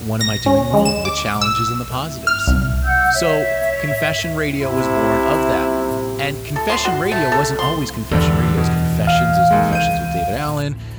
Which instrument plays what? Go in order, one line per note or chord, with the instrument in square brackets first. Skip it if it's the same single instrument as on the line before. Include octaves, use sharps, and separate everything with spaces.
[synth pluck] A#6
C#4
G#3
E7
D6
E6
F6
C2
[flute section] F#5 E6 G6
C#5 E5
[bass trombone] C3 [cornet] E4
[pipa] A4
C6
F#4
A3
A4
C6
[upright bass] E2 [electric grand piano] G2 D3
[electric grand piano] B2
[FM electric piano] F5
[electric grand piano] D#2 G#3
G6 D#7